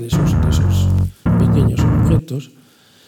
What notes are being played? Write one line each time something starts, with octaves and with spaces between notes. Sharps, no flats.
G#1 D3 F3
G1 D#2
F#1
D2 A2 F3 A#3
A#1 E2 A2 D3